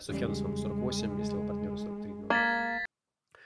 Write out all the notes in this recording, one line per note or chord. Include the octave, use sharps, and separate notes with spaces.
E2 C#3 G3 G#3
A#3 G#6 A6 B6